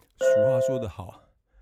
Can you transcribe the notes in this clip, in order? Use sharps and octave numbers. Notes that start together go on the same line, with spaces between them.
C5 E5